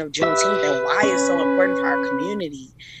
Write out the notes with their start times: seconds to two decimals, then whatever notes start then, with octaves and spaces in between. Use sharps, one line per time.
0.22 G4 B4 E5 E6
1.03 C#4